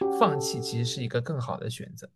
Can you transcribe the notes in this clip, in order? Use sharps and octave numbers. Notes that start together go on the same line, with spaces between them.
C#4 F#4 G4
G4 A4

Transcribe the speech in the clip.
放弃其实是一个更好的选择。